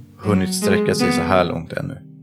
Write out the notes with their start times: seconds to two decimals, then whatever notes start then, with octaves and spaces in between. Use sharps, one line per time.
0.24 F#3
0.62 G#3
1.00 B3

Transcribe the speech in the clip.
hunnit sträcka sig så här långt ännu.